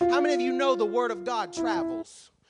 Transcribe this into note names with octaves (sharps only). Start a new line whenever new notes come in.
F4
E4
E4